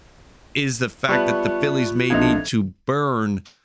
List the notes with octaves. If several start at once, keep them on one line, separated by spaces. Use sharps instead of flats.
G3 B3 F4 D5 E5 A5 C#6 F#6
A#1 F2 C3 D4 D#4 A5 G#6 F7